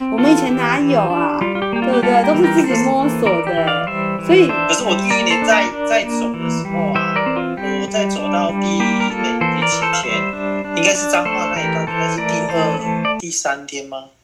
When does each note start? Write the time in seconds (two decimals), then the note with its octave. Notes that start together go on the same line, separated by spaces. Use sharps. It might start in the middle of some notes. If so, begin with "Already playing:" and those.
Already playing: C4
0.18 E3 F4 A4
0.48 E3 G4
0.79 E3
1.10 D4
1.41 G3 F4
1.55 F4
1.62 G4
1.73 A#3 G4
1.82 F4
1.93 G4
2.03 G3 F4 A4
2.24 G4 A#4
2.34 E3
2.44 G4 A#4
2.64 A#3 A4 C5
2.95 E3
3.25 E3 A#4 D5
3.47 G4
3.57 E3
3.67 D5 F5
3.87 G3 C5 E5
4.19 E3
4.49 D4 C5 E5
4.80 G3
5.10 A#3 A#4 D5
5.30 A4 C5
5.42 D4
5.52 A#4 D5
5.71 D4
6.03 A#3
6.34 E3
6.65 G3
6.95 E3 C5 E5
7.16 A#4 D5
7.26 C4
7.36 F4
7.57 G3 G4
7.88 G3
8.18 D4
8.49 G3
8.80 A#3 G4
9.00 A#4
9.10 A#3 F4 A4
9.41 E3 A4 C5
9.62 A#4 D5
9.72 E3
9.82 A4 C5
9.93 F5
10.03 G3 C5 E5
10.33 D4
10.65 D4
10.95 D4
11.25 A3 A4 C5
11.56 E3 G4 A#4
11.87 E3 A4 C5
12.18 A3 A#4 D5
12.49 E3 A4 C5
12.79 A3
13.05 D5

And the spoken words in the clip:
我们以前哪有啊？对不对？都是自己摸索的哎，所以。可是我第一年在在走的时候啊，我在走到第哎第几天？应该是彰化那一段，应该是第二第三天吗？